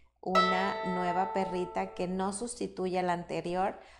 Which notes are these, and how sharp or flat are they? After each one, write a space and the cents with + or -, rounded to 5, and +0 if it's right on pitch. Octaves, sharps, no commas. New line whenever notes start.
A4 +15 E5 -10